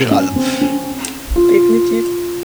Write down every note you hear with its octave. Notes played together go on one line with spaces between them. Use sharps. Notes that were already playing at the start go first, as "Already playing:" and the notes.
C#4
C4
C#4
F4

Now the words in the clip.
ich, ja. alle. Definitiv.